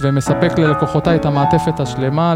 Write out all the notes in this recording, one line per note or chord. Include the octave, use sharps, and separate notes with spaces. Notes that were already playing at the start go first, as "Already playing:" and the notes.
Already playing: E6 G#6
B2 F#3 C#4 E4
D#2 D#6 F#6
D#3 A3 C#4
G#5
E2 F#5 A5
B2 A3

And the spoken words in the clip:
ומספק ללקוחותיי את המעטפת השלמה